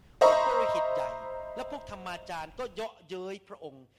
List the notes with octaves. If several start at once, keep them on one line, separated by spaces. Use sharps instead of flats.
C5 D#5 E5 A#5 B5 C#6